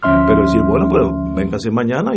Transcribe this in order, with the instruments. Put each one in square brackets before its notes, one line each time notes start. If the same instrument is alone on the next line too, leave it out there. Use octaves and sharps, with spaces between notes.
[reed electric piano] D2 F3 C#4 E5 C6 F6